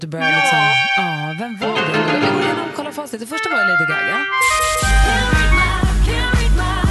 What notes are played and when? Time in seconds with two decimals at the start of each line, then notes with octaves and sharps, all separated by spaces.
0.21 C#5 G5
1.62 A3 F5
1.75 F#4 G#4 C5 C#5 D#5
1.94 A3 A#3 D#4 F4
2.08 D4 G#4 B4 F5 G#5
2.21 A#2 C#3 G3 A#3 B3
2.41 A#3 D#4 F5 F#5 A5
3.32 A4
3.51 F5
3.69 F5
3.90 G4
4.13 G4
4.32 C6
4.50 D#5
4.83 G5
5.30 D#4
5.51 C#6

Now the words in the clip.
du började Ja. liksom... Ja, vem var det nu då? Vi går igenom och kollar facit. Det första var Lady Gaga.